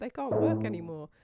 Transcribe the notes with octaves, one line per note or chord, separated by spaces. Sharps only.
A2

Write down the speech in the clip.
They can't work anymore.